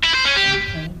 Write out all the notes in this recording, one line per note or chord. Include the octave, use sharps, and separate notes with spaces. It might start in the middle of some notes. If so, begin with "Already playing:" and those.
E4
C5
C#4
G4